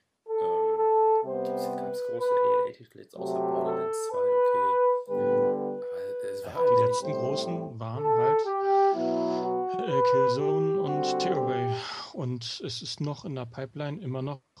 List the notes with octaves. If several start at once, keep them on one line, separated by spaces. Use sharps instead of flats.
A4
A4
C3 G3 B3 C5
B4
B4
C3 F#3 A3 G4
A4
B4
D3 G3 B3 B4
B4
B4
A2 G3 C4 C5
A4
G4
B2 F#3 B3 E4
F#4
B4
G4
D3 G3 C4 F#4
G4